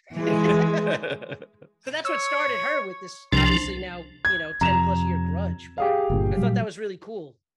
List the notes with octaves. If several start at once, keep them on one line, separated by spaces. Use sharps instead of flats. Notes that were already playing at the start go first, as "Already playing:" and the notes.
E3 G#3
C#5 E6
C2 F3 D4 C6 A#6
G#6
F2 C3 A#5 E7 F7
G4 G#4 F5
G1 A#2 D3
A#2 F#3 G3